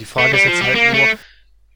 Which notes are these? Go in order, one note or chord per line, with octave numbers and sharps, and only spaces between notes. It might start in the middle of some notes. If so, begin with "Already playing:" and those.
A3
G3
F3
G3
A#3
A3